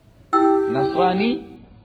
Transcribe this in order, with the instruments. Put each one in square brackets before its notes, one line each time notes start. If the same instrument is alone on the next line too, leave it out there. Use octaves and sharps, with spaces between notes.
[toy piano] E4 G5 E6 [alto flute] G4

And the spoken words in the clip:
Nasrani